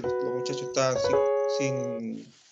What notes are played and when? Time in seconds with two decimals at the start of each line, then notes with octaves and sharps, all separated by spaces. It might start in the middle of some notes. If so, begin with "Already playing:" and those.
0.04 F#4 B4
0.96 C#5
1.04 B4
1.13 G#4 C#5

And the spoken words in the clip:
los, muchachos estaban sin, sin,